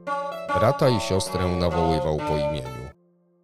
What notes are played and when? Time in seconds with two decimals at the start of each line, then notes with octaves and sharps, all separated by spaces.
0.07 C#4
0.32 E5
0.49 C#4
0.82 A2
1.26 F#2
1.71 F3
2.18 D3
2.65 A4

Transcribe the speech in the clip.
Brata i siostrę nawoływał po imieniu.